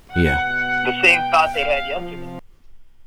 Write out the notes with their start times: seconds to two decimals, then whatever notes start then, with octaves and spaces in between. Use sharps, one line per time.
0.13 B2 F#5
1.08 G5
1.54 F5
2.02 C3 F3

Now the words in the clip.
yeah. The same thought they had yesterday.